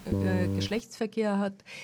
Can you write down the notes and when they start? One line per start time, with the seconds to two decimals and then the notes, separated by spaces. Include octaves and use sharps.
0.12 G2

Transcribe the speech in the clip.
äh, Geschlechtsverkehr hat,